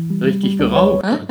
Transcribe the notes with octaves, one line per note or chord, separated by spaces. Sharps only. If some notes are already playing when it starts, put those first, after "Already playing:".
Already playing: E3
G3
G3
G3
D2 D4
B4
C#5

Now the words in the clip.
richtig geraucht.